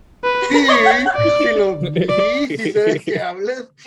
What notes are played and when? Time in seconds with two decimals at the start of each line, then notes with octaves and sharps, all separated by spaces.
0.24 B4
0.70 C#5
1.16 D5
2.09 D5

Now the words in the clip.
Sí, sí lo vi, sí sé de qué hablas.